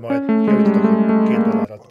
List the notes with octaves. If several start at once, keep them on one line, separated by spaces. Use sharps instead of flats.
C#4
A3
G#3
G3
A3
A3
A#3